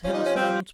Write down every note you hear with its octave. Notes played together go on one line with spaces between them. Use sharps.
C3 F3 C#4
D#4
C#4
C3 F3 C4